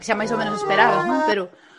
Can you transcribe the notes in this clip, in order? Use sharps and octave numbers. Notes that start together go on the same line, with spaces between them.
D#2 B4
G#4
D#3 G4
F4
D#4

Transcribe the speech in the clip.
que xa máis ou menos esperabas, non? Pero